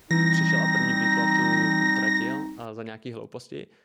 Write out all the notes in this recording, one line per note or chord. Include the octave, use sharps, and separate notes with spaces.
E3 G3 C4 D#4 A#6